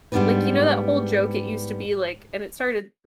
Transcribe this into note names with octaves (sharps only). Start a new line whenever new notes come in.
G#2 G3 B3 D4 D#4 B4